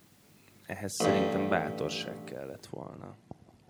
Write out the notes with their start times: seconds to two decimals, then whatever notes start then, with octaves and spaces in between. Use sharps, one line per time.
1.00 A1 G2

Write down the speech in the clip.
ehhez szerintem bátorság kellett volna.